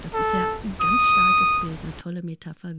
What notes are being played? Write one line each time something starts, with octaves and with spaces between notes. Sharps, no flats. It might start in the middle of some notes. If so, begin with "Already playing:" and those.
A4
D#6